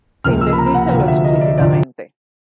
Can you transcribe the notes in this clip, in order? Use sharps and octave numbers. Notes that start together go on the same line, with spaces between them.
C#2 C3 F3 A#3 F6
E6
B5
A#5
F#5
D2 C3 F3 F5
E5
D#5
D5
D2 C3 F3 D5